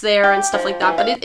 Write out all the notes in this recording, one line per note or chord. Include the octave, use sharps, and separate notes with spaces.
G4
F3
E3
F5